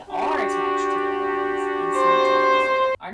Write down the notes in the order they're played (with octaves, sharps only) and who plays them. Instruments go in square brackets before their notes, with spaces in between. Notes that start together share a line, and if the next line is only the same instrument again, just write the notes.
[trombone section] D4 F#4 G4
[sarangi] C5